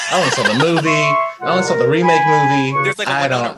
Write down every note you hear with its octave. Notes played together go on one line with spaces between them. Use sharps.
E5 C6 C#6
D#2 C3 G#3 F4 D5 F#5
A#4
G#5 B5
E2 C#3 F#4 C#5 C#6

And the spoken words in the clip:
I only saw the movie. I only saw the remake movie. There's like a I Winona don't.